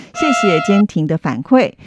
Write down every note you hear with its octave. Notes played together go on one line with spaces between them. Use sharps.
E5 F5